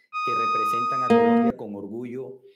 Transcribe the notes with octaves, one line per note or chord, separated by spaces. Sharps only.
D#6
A#3